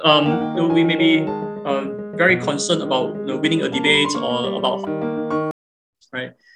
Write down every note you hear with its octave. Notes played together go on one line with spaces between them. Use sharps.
D#3 G#5
A#3 G5
F#5
D#3 G5
F#3
D#3 G#5
D#3
F#3
D#3
G#3 A5
G#3
G#3
G#3
G#3
G#3
G#3
B2
G#3
G#3
G#3
D#3
G#3
G#3
D#3
G#3
G3
A#3 A5
G3 A#5
B5
D3 C6
A#3 C#6
A#3
G3
G3
G3
D#3
A#3
D#3
D#3 C#6